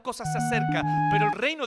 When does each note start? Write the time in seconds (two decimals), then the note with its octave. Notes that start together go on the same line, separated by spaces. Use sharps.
0.24 D#3 F#5
0.38 A#3
0.53 D#3
0.69 D4
0.83 D#3 G#5
0.97 D4
1.12 D#3